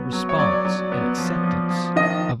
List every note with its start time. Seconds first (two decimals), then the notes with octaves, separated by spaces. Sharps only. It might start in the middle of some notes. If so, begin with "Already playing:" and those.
Already playing: F#3 B3
0.13 F#3
0.29 C#5
0.39 F#3 D5
0.65 F#3
0.92 B3
1.18 F3
1.44 F3
1.70 F3
1.96 D#3 D#5